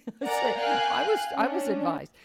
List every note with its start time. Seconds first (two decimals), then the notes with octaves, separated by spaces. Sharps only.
0.24 A#4 D5 F#5 G#5 A#5
0.59 F5 G5 G#5 F#6
1.35 C#4 D4